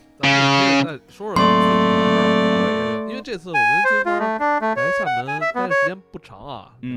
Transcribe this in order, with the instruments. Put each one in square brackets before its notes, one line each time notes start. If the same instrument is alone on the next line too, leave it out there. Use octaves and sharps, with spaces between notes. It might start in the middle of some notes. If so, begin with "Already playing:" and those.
[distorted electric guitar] C#3
[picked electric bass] F#3 A#3 C4 [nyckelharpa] A3 D5 [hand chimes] C6
[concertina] G#5
C5
F4
A3
D4
A3
C#5
F#5
G#5
E5
B3
C#5